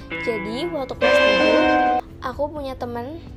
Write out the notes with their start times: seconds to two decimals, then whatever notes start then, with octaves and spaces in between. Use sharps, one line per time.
0.11 E3
1.02 B3 C4 E4 C5 D5
1.40 D#4 F#5